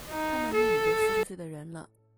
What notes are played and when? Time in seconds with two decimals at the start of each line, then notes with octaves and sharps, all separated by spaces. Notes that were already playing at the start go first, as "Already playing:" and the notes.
0.09 D#4
0.54 A4